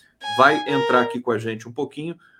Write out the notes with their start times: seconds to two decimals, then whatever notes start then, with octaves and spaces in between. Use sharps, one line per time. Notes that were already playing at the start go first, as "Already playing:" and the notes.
0.23 G#5
0.68 A#4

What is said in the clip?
vai entrar aqui com a gente um pouquinho